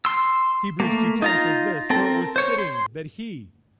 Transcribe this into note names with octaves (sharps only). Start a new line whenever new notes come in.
C6 E6
A3 A#3
D#4 F4 A#5
C4 A4 A#4
C5 C#5
C6